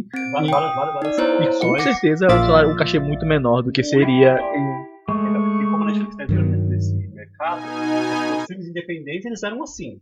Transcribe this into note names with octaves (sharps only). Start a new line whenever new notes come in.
C4 D7
G5 D#6
D#4 D5
B3 E4 C5 C#5 A#5
C#7
F#5 D6 A#6
A#1 A#2 F4 D5 E5 A6
E4 G4
G#3 A3 C#6
G2 D#3 F#3
B2 D#4 G#5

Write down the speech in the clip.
É, várias, várias, várias, e com certeza o, salário, o cachê é muito menor do que muito seria. Então, e como a Netflix está entrando nesse mercado, é porque os filmes independentes eles eram assim.